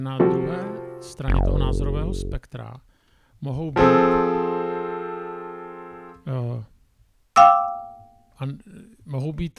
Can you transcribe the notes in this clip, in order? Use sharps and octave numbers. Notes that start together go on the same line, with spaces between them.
C3 F3 G3 F#4 A4
F#1
F3 C4 G#4 A4
F5 G5 D6 E6